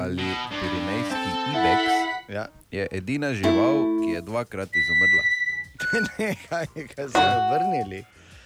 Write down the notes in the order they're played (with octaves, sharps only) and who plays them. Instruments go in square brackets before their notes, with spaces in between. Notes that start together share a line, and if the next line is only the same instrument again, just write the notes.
[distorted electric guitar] B2
G2
[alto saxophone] C4 [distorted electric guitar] A4 A5
[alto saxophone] E4 [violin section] F#5 B5 B6
[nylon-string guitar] A3 E4
[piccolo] B6
F#6
[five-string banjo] F#4